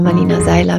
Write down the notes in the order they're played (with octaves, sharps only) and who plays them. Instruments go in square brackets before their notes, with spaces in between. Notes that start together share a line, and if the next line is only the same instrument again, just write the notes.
[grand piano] G#2 [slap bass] E3
[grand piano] G#4
[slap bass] E2